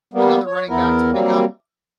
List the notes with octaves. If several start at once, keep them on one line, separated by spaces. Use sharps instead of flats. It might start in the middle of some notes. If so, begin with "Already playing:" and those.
G3 A#3 B3
C#5
E2 B3 E4 A#4
F#3 G3 A#3 C4